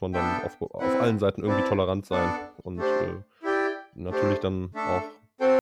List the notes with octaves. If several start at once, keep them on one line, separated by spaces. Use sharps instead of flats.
B3 D4 A4 E5 G5
C4 E4 B4 F#5
C4 E4 B4 D5 A5
B3 D4 A4 D5 F#5
A3 D4 G4 C5
E4 G4 D5 G5
A3 D4 G4 C5
A3 D4 A4 E5
C4 F#4 A4 C5 G5